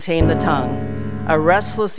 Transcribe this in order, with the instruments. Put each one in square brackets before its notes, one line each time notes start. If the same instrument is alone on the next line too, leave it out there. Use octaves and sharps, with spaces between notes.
[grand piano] D2 D3 G#3 C#4 [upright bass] G#2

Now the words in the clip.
tame the tongue, a restless